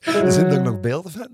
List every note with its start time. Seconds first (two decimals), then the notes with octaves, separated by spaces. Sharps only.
0.07 E4
0.14 G#3
0.21 F#3